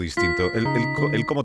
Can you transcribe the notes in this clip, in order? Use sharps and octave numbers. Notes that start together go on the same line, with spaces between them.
F4 B6
C#3 D#4
D3